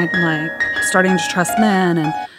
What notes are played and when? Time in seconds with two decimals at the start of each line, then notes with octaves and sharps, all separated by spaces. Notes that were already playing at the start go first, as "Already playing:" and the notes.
Already playing: A#6
0.14 G#6
0.60 A#6
0.76 G#6
1.08 G#5
1.49 F5
1.57 F#5
2.04 G#5